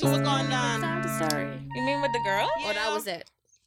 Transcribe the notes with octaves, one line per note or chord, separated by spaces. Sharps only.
C#3 A3 C#4
A#5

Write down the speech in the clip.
So we're you going didn't even down. start the story. You mean with the girl? Or oh, that was it.